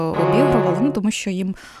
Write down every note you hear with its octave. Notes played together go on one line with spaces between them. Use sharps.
D3 F3 F#3 G#3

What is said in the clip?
обігрували, ну тому що їм